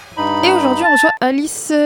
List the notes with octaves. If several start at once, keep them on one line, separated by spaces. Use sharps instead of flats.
G2 D#4 B5
A5